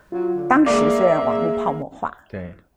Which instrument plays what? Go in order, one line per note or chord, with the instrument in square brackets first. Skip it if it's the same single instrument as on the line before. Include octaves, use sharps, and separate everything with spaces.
[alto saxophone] F#3 [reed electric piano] F4
[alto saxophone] D3
[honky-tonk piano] G#3 A#3 [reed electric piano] G#4 D5 D6 [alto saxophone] E5